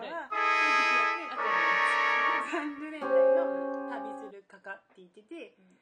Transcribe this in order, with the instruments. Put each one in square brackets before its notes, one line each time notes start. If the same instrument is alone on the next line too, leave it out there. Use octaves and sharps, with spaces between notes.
[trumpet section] E4 G#4 A4 D#5 D#6
A3 C#4 D#4 A#4 C#5 D5
[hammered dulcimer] C#4 G4 G#4 C5